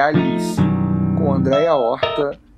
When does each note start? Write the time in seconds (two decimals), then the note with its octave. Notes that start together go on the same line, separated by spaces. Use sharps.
0.15 F3 A3 B3 D#4
0.58 F#2 B2 D#3 E3 F#3 G3
1.53 E5
2.03 A4 A#4 D#5 E5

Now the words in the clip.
Alice, com Andréia Horta,